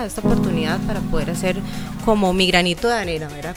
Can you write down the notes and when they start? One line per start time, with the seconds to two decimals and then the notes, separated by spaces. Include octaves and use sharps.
0.24 B2 D#3 F#3 G#3 B3